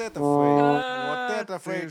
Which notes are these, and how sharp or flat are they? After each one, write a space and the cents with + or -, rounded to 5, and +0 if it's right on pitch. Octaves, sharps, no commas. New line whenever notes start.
D3 -30